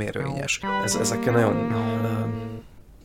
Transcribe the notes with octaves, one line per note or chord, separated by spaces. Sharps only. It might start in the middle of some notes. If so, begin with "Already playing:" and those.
C#3
G3 B4 B5
A#3
C4
A2